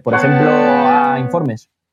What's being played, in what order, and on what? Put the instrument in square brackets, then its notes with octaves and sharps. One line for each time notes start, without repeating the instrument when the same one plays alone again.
[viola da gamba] B3 [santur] C#5 F#5 C6 [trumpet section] G5 A5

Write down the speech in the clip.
Por ejemplo, a informes.